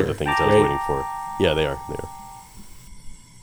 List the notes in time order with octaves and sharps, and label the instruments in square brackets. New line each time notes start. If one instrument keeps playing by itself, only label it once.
[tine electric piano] G5 A5 A#5 D6